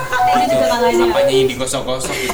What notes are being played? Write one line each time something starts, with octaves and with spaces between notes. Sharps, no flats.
F#5
E5
B4
F4
C#5
G4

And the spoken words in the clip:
Tejo juga kagak ada. apanya yang digosok-gosok gitu.